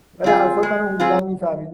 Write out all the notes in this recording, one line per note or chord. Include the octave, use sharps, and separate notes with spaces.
C4 F4 G#4
G#3
C4 F4 G#4